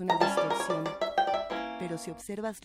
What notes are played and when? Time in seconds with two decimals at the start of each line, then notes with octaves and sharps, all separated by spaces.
0.10 A#5
0.20 G3 C#4 A5
0.37 D5
0.50 A#4
0.60 C#5
0.70 D5
0.86 D5
1.01 E5
1.18 G5
1.27 D5
1.34 E5
1.50 E3 A#3 C#4